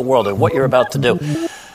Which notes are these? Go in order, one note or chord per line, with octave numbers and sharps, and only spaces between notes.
D6
A2
B4
C#3
G#5
C#3
F3
D3
E4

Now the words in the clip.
world, and what you're about to do,